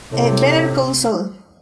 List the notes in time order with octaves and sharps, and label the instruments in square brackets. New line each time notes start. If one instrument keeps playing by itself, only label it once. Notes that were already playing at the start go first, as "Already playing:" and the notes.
[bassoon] A2 [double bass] C3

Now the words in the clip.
eh, Better Call Saul.